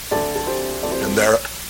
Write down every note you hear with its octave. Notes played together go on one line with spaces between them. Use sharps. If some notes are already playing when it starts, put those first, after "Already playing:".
D2 D3 A4 D5
A4
G4 C5
D2 C3 E3 A4 D5
G4 C5
A4
G4